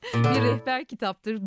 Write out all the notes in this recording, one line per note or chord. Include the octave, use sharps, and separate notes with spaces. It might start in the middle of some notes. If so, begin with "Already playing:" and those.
A#2
D3
A2